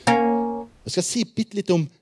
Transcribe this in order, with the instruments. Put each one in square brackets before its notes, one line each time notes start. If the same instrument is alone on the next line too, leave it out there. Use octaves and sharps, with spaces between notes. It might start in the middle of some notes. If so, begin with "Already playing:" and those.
[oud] A#3 C#4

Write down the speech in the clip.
Jeg skal si bitte litt om